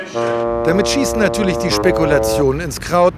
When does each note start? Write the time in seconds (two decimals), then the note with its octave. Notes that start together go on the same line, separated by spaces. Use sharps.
0.15 A#2
1.71 G#2
1.83 A2